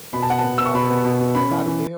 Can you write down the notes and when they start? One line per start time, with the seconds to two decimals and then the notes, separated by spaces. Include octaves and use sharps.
0.13 B2 B5
0.22 A5
0.29 B3 F#5
0.38 A5
0.44 B3
0.58 B3 E6
0.65 C#6
0.74 B2 B5
0.90 B3
1.05 B2
1.20 B2
1.35 C#4 B5
1.50 E3
1.66 E3